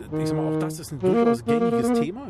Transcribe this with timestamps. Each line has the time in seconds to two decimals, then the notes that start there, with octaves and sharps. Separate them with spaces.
0.11 D#3
1.03 F#3
1.13 A#3
1.25 A#3
1.48 A#3
1.60 A#3
1.71 A#3
1.82 A#3
1.88 B3
1.94 A#3